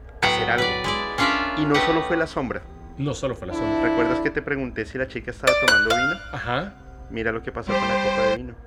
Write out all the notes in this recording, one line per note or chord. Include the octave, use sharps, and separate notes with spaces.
A2 F#3 B3 F#5 G5
B4 D5
G#3 E4 D5
C#4 D4 F4 A#4 D5 E5
A3 G4 B4 D#5 F#5
D3 F3 D4 E4
D5
F#6
F5
G3 G4 C5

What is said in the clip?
hacer algo. Y no solo fue la sombra. No solo fue la sombra. ¿Recuerdas que te pregunté si la chica estaba tomando vino? Ajá. Mira lo que pasó con la copa de vino.